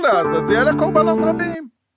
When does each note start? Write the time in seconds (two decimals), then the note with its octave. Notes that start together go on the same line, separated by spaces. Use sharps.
0.13 G4
0.24 D2 A4
0.48 D2
0.71 D2
0.95 A3
1.18 C2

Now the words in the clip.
לעזה, זה יעלה קורבנות רבים,